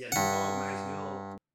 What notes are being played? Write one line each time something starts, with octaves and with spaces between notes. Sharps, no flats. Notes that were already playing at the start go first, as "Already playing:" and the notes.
G2 F#5